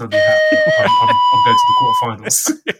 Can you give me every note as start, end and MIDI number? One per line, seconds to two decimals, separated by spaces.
0.12 0.85 75
0.86 2.02 83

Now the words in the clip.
under your hat. I'm, I'm, I'm going to the quarterfinals."